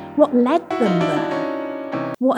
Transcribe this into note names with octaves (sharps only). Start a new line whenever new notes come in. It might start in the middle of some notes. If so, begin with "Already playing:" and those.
Already playing: F#1 F#2 D#3 G3 F4
E4 F#4
F#4
D#4 F4
D4 E4
D4 E4
C#4 D#4
C3 E3 C#4 D#4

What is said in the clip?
what led them there? What